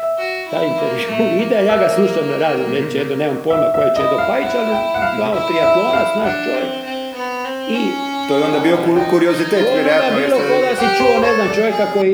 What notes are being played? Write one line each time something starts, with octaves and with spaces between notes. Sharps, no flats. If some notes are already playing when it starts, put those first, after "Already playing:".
Already playing: E5
F#4
E4
A#3
A3
A#3
E5
E5
E5
E4 D#5
F5
E4 F#5
G5
F#5
F5
E4 E5
E5
F5
D4 F#5
C4
C4
B3
C4
C#4
D#4 G5
D#4
F4
F4
F#4
G4 F#5
C5
C5
A4 C#5
D5
G#4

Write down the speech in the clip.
Taj intervju ide, a ja ga slušam na radiju, ne Čedo, nemam pojma ko je Čedo Pajić, ali kao triatlonac, naš čovjek. I To je onda bio kur- kuriozitet, to je vjerojatno. onda jer bilo se- kao da si čuo, ne znam, čovjeka koji